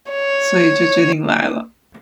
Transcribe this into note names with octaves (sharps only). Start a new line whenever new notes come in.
C#5